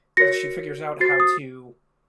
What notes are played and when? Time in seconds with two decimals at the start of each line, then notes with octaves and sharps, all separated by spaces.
0.17 F#4 A#4 C#5 A#6 C#7
1.00 F#4 C5 A6 C7
1.20 D#6